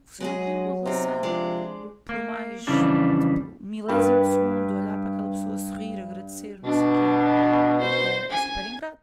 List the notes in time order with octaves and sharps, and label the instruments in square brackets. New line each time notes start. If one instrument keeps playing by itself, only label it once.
[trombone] F#3 [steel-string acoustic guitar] G#3 F#4 G#4
[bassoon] C3 [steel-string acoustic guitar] C4 D#4
[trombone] F3 [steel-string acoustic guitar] G#3 D4 C5
[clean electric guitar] A#3
F2 C#3 E3 G3 D4
[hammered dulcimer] G2 B4
[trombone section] B2 [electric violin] D4
[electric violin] C5
G#5